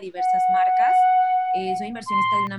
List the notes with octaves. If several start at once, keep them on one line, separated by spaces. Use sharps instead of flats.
F#5
C6